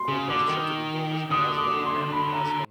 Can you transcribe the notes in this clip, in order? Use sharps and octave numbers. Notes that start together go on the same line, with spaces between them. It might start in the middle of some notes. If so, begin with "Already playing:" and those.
Already playing: C6
C#3
D3 D6
D#3
D3 D#6
D#6
D6
C6
B5
A#5